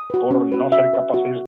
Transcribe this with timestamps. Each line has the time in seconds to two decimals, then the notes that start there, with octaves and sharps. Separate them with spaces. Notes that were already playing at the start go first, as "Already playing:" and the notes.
Already playing: D#6
0.10 F#4 B4
0.31 C#4
0.52 F#4 B4
0.72 F#4 E5
0.93 B4
1.14 F#4